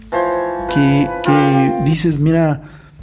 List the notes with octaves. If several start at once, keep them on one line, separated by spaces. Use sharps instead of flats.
E3 F3 C5 C#5
B4 B5
F4 G4 A#4
G4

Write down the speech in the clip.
que, dices, mira,